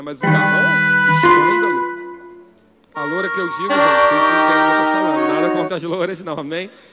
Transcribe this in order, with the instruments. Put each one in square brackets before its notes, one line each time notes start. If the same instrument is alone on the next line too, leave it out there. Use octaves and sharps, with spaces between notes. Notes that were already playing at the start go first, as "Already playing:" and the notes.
[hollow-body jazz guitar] D#3 G3 [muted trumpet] B4
[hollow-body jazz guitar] F4 C6
[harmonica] A#4 [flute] C#6
[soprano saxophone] D4 [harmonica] G4 A#4 G5
[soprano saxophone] D#4
[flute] F#4 [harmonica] C#5